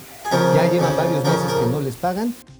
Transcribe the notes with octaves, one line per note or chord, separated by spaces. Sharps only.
G#4
F2 C#3 F3 A#4
F2 C#3 F3
F2 C#3 F3 A#4
A#4